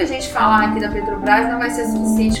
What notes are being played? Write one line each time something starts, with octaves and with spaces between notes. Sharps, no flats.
D5
A3
D4
D4
A5
C4
F5
D4
A3
A3